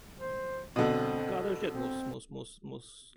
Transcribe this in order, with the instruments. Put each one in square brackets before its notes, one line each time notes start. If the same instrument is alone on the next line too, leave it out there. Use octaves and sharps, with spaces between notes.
[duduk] C5
[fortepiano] B2 D3 [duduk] C4
[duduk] C4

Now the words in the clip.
kā tev šķiet, mūs, mūs, mūs, mūs